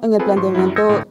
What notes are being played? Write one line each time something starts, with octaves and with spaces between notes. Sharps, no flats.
C4 F4 G#4 A4 B4
G#2 F3 C6 C#6
F#2 F#3 G3 E4
D#6 E6 G6 G#6 A#6 C#7
A2 D3